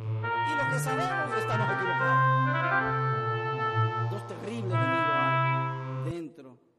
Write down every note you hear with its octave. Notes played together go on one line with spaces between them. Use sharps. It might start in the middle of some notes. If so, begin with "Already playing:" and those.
Already playing: A2
A#2 A#4
A#2
C3
D3
C3 A4
G4
A#2
A4
C3 A#4
G4
A#4
C5
D4
E4
F4
G4
C3 A4
A#2
C3
A#2
A2
A#2
C3 E4